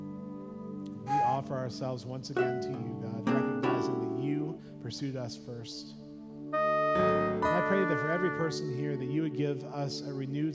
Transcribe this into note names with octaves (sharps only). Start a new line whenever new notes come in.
G#5
F#4 E5 F#5
C2
A#3 C4 D4 G#4
C#4 D4 E4 F#4 G4
D#5
G#1 F#3
D4 D#5 B5